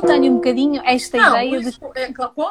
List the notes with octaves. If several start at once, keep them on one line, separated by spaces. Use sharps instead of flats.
F4 B4 E5 A5